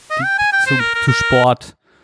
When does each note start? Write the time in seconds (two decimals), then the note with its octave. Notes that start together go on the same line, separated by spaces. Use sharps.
0.10 D#5
0.24 G5
0.38 G#5
0.52 G5
0.67 C5
0.80 A#4
0.95 A#4
1.08 A#4